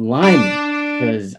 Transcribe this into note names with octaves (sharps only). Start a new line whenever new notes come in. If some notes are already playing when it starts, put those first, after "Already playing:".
D4 D5